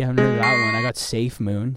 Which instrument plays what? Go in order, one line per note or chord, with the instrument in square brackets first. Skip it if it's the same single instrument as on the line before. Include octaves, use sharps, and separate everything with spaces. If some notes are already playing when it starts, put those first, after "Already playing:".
[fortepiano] G#3
[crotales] C#6 A#6 C7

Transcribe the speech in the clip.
I haven't heard of that one. I got Safe Moon.